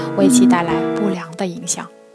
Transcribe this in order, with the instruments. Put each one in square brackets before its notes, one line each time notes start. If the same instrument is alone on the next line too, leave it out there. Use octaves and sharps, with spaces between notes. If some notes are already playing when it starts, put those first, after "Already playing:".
Already playing: [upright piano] C#3 E3 A#3 D#4
[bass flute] C#4
B3
[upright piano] E3 A#3 E4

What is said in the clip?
为其带来不良的影响，